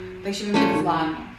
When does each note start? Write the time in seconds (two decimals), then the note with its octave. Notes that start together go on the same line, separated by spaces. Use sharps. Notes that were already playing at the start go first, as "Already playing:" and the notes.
Already playing: F#3
0.54 A#2 F3 A3 C#4 A4
0.73 D#3